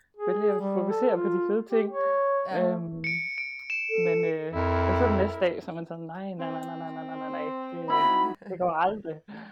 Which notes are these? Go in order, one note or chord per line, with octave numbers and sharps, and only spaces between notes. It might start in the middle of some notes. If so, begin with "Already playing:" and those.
G#4
G3
A4
F4
G4
C#5
A3
C#7 D7
D7
E7
A4
F2 E4 A#4
C4
D#4 E4 F#4 B5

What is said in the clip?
vælger at fokusere på de fede ting. Ja. Øhm, men, øh, og så den næste dag, så er man sådan, nej, nej, nej, nej, nej, nej, nej, nej, det, det går aldrig.